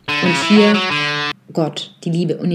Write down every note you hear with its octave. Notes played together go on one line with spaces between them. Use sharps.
D3
C#3
E3
F#3
F#3
D3